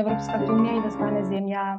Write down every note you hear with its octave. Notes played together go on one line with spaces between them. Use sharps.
C#2 F5 A5
F5 A5
C#3 G3 C#4 E4
D6
C#6
C#2 A#5
A5 C#6
C#3 G3 C#4 E4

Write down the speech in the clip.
Европската унија и да стане земја